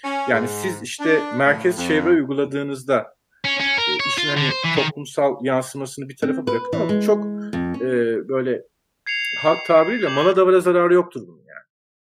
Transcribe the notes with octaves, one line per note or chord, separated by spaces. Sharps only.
C#4
G#2
D4
A2
F2
C#4
C#4
A#4
C#5
F4
D3
C5
E3
D#3
C4
B4
E3
G#3
F2
C#4
G#6 C7 C#7 F7
D6 G6 F7 F#7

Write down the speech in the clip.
Yani siz işte merkez çevre uyguladığınızda e, işin hani toplumsal yansımasını bir tarafa bırakın ama bu çok e, böyle halk tabiriyle mala davara zararı yoktur bunun yani.